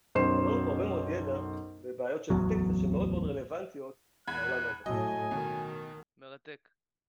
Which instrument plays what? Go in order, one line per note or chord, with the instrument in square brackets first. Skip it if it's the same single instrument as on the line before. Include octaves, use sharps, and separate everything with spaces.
[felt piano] B1 F#2 C5 C6 C7 E7
[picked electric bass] D1 A1 E2 F#3
[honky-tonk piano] E2 B5 G#6 [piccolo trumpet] F#6
[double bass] A2 [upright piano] F#3 [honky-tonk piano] D#5 [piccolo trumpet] G#5
[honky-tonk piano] B2 [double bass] D#3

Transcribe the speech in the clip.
אז צברנו פה הרבה מאוד ידע בבעיות של דטקציה שמאוד מאוד רלוונטיות לעולם הזה. מרתק.